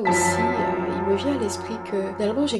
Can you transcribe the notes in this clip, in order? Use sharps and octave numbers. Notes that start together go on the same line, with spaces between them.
F#2 F3 A5 B6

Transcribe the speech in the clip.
aussi, euh, il me vient à l'esprit que finalement j'ai